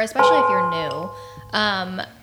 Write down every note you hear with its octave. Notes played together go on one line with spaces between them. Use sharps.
B4 G#5 A5 C6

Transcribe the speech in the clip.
especially if you're new. Um,